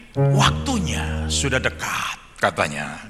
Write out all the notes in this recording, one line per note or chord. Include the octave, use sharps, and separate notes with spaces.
C#3
D#2